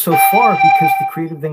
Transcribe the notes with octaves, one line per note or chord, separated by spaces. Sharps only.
G5